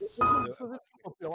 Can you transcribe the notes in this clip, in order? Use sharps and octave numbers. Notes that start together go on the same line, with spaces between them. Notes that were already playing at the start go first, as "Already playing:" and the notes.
D#6